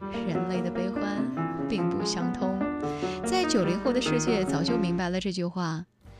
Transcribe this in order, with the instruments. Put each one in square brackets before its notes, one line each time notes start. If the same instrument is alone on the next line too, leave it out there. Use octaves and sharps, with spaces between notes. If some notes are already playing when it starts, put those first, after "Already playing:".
Already playing: [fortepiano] G3
A#3
F#3
A#3
A#3
D4
C3
E3
C#3
F3
G#3
B3
B3
D4
D3
F#3
A#3
D#4
G3
A#3
D#3
F#3
C#3
F3